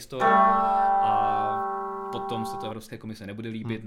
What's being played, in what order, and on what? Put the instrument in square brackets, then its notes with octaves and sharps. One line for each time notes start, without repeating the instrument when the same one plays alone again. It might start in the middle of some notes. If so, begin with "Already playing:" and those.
[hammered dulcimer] G3 A3